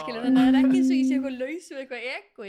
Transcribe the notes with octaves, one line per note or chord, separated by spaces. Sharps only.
C4